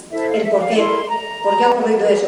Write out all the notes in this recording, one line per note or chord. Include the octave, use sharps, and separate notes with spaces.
E4 A4 C5 E5
F5
E5
F5
E4 A#4 C6
A#5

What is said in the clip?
el por qué. ¿Por qué ha ocurrido eso?